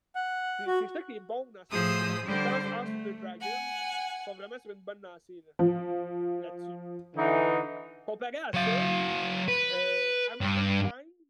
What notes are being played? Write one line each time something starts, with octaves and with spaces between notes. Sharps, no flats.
F#5
F#4
A2 F3 G#4 C5 D#6 E6
D3 G3 C5
A3
F#5 G#5
F3
D3 E3 D#4
F#3 F5
B4
G2